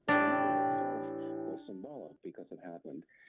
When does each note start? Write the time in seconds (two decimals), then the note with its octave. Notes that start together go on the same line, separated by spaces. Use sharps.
0.08 A2 E3 D4 G4